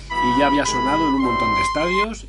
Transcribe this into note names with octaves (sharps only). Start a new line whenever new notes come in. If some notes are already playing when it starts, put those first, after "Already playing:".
C#3 F#3 B3 E4 B5
C3 D#3 G#3 B5
B2 G3 C4 E4 C6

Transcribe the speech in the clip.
y ya había sonado en un montón de estadios